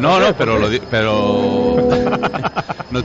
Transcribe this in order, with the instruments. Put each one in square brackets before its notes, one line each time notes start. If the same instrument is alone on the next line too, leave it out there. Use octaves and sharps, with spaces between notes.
[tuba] C#2 [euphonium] B3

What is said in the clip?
No, qué? no, ¿Por pero, qué? lo di- pero no